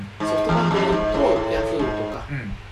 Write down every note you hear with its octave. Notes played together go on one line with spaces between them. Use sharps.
G#2
E2
F2
A2
G#2
A2
A2
G#2